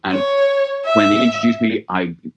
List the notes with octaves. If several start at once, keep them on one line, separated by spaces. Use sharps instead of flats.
C#5
E5